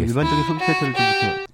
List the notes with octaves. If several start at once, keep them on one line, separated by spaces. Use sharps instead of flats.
E4
F#4
G4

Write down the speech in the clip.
일반적인 소비 패턴을 좀 이렇게